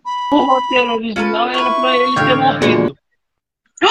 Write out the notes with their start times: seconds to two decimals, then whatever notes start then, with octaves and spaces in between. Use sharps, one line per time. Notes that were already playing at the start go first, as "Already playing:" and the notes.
0.05 B5
1.16 C#4 F4 A4 B4
1.54 E4 B4 C#6
2.16 A1 D3 C#5 F5 G5
2.62 E2 A#2 D3 G#3 F#4